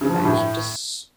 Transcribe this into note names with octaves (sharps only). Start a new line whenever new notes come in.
C#3
F3
G2
A2